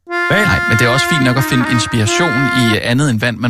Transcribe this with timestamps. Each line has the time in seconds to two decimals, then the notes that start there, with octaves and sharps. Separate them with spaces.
0.10 F4
1.36 D#4
1.50 D#4
1.60 C#4
1.65 D#4
2.07 F4